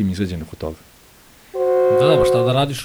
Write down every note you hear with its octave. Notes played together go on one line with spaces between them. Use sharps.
F#4 C5